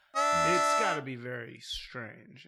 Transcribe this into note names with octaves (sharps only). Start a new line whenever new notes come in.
D4 E5